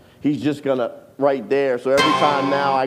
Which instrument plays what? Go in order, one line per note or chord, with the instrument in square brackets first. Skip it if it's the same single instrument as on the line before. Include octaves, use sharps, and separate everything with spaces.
[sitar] F#2 C3 F#4 [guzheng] C5 C6